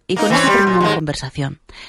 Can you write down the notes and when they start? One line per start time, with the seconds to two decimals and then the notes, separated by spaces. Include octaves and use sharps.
0.16 A#3 D#4
0.30 E3 C4 C#4
0.47 G3
0.67 A#2
0.81 D#2 G#2 G#3